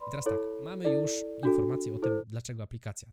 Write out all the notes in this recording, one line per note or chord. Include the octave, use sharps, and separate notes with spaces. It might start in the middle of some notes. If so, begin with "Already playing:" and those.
Already playing: B4 D5 B5 C6
E4 A4 C#5
E4 A4 D5
D4 F#4 A4
E4 A4 C5